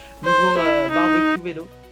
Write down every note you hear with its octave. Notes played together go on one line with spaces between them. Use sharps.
C5
E4
D#4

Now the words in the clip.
nouveau euh, barbecue vélo.